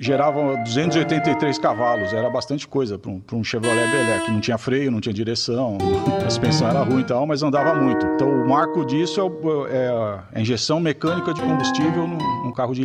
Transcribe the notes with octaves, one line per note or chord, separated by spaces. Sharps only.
D4 F5
D3 E3 F5
D#4 A4
D#5
E4
G4
E4
G3
A#2
D#3
E3
G#3
A#3
D#3 F#4
F4
C4
G#5
F3
B5